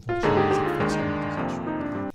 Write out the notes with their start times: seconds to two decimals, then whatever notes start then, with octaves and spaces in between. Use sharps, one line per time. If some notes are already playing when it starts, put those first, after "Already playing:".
0.09 F4
0.23 D#2 D3 G#3 D#4 G#4 A#4
0.37 G4
0.51 G4
0.66 F4
0.80 D#2 D#3 G#3 D4
0.90 D#4
0.99 D4
1.37 F2 C3 F3 A#3
1.67 D#4
1.80 D4
1.95 G3 C4